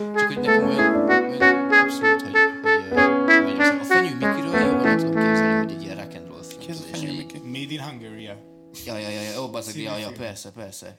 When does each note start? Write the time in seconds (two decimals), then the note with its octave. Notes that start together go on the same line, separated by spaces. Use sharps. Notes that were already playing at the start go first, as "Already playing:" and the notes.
Already playing: G#3
0.16 G#4
0.36 B3
0.47 A3 A4
0.62 C#4
0.78 E4 G#4
0.94 D4
1.09 B3 F#4
1.41 C#4 F#4
1.72 G#4
2.03 A4
2.35 A4
2.66 A4
2.91 B3
2.96 C#4 G#4
3.28 E4
3.59 D4
3.91 F#4
4.22 G#3 C#4
4.53 A3 B3
4.63 C#4
4.72 B3
4.84 E3 A3
5.15 A3